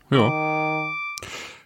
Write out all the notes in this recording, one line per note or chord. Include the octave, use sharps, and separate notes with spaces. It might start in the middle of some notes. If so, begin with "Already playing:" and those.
D#3 D6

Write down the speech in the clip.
Ja.